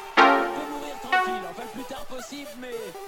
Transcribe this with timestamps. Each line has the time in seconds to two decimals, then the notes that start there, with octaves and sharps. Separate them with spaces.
0.17 A3 C#4 F4 G4 A4 A#4
1.12 F#4